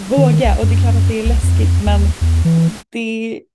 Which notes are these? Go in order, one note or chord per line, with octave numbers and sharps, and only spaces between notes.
D#3
C2
F#2
C2
F2
D#2
E2
E3